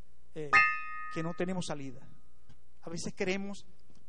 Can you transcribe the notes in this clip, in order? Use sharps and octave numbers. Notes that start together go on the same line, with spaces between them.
D#6 A6 A#6 C7 D#7 E7